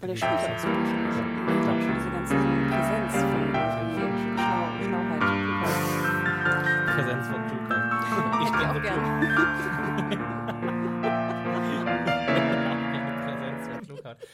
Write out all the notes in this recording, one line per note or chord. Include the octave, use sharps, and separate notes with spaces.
F2 E5 G5
E3 G3 A#3
F2
E3 G3 A#3
C#2
C#3 G3 A#3
C#2 E5 G5
C#3 G3 A#3 D5 F5
A#2 E5 G5
G3 A#3
A#2 G5 A#5
G3 A#3
G2 D6 F6
D3 F3
G2 E6 G6
F6 A6
G6
D3 F3 F6 A6
G6 A#6
A#2 F6 A6
A3
A#2 E6 G6
C#6 E6
A3 C#6 E6
A#5 D6
D2 D6 F6
D3 A3
A6
G6
D2 D6 F6
D3 A3
A#2
F3 A#3
A#2 E5 G5
F3 A#3
E2 D5 F5
D5 F5
C#3 E3 A#3 C#5 E5
D5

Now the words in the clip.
Weil der gewesen spielt auch super, finde ich. Ja. Und der hatte Ja. auch schon diese ganze so eine Präsenz von Ja, irgendwie Schlau, Schlauheit, Klugheit. Präsenz von Klugheit. Hätte ich auch gern. Ich hätte auch gerne Präsenz von Klugheit.